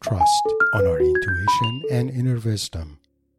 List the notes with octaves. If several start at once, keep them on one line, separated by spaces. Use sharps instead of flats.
E5
G#5
A4
F6
B4
F#4
G#6
G6
B5
F7
A4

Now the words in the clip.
trust on our intuition and inner wisdom,